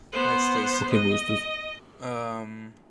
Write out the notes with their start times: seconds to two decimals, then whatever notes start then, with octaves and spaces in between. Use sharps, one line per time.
0.12 B3 C5
0.93 D#5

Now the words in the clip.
heißt es. Okay, wo ist das? Ähm,